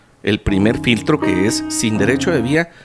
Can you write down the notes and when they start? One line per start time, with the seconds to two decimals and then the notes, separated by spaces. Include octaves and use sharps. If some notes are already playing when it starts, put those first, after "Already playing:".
0.48 F#2 D#3
1.22 D#4
1.95 F2 C#3